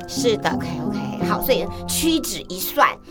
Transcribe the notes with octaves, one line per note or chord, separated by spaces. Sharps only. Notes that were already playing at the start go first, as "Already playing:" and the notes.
Already playing: F3
C#3
E2
G#3
F3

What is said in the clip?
是的，OK OK，好，所以屈指一算，